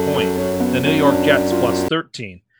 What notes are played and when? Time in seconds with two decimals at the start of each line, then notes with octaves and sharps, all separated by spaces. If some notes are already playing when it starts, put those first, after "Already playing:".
Already playing: F#2 A4
0.15 A4
0.37 C#4
0.60 B3
0.83 F#2 C#4
1.06 D4
1.28 D4
1.51 F4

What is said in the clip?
point, the New York Jets plus 13,